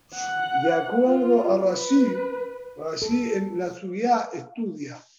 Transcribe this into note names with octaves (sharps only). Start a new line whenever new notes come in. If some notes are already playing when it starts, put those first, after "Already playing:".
F#5
F4
B4
A4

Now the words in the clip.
De acuerdo a Rashid, Rashid en la subida estudia